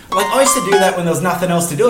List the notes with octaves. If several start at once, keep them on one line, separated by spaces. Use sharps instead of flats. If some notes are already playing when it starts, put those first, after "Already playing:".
C#6
A#5 C6
C6 D6
F#5 G#5